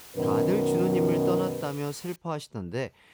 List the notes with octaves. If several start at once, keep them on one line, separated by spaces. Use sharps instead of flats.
F#2 B2 D#3 A#4 B4